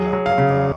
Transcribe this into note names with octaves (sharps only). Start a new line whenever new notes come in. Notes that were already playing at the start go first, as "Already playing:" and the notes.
Already playing: F#3 G#4
F#3
F5
C#3